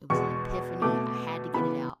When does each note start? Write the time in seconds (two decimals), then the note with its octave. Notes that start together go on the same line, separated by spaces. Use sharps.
0.10 E2 B2 G#3 C#6
0.82 B2 A3 D6
1.54 C#3 E3 B3 B5